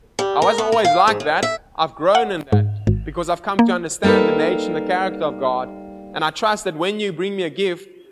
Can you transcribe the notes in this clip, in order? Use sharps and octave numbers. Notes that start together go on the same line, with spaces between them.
G3
A#4
B3
A#4
F5
G#2
A2
E5
F#5
G#2
G#1
A#3
G3 A#3 D#4 A4 B4